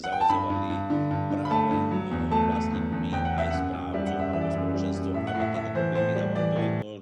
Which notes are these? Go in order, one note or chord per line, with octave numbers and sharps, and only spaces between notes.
F#5
G5
A5
G2 B5
G2
G2
D3
G2
D3
B5
A3 A5
G2
F#3
E2
A3 A5
A3
E2
E2
E2 G5
F#5
C3
E5
F#2 F#5
F#2
G3 E5
F#5
F#2
E5
E3 E5
D5
F#2 E5
G3
F#2
A2 E5
F#5
A2
E5
A2 E5
E3 C5
A2 C5
G3
E3 D5
A2